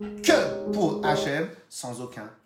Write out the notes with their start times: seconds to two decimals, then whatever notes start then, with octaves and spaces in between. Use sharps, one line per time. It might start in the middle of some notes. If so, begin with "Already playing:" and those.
Already playing: G#3
0.28 D#4 G4 C#5
0.66 G#3
1.04 D#4 G4 C#5